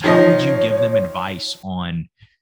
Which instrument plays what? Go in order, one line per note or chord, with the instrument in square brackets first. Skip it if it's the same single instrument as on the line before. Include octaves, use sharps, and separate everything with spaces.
[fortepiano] D#3 F3 D#5 [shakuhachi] C#5